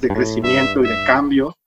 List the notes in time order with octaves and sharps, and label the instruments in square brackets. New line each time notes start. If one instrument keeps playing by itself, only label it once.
[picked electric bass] G2
A2
[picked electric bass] G2 [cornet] E5
[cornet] E5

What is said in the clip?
de crecimiento y de cambio.